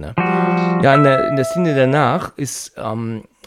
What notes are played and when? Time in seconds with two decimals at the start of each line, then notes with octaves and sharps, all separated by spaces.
0.18 F3 G3 F#4
0.93 E5 E6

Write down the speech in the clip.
Ne? Ja, in der, in der Szene danach ist, ähm,